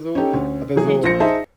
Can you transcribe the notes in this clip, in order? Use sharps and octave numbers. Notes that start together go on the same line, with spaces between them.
C#4 D#4 G4 A4
D2 C#4
E3 F#3 G#4
A#1 F4 C5 A#6 C#7
D#4 G#4 C5 E5 A5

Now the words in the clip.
so. Aber Hey so, Dude.